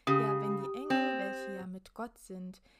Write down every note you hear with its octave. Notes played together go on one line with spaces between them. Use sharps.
C#3 G4 D#6
C4